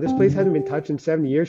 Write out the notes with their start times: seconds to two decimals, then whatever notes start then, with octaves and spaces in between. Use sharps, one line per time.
0.06 C4
0.17 C#3
0.28 D3
0.39 G4